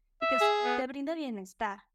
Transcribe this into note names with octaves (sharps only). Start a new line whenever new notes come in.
E5
G#4
B3